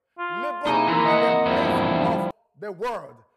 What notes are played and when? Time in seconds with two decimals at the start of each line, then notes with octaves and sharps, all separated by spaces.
0.19 F4
0.67 C3 A#3 D#4 E4 G#4
0.88 E3 A#3 C4 A#4 E5 A#5
1.05 E3 D#5 F#5
1.46 E2 G2 F3 G3 E4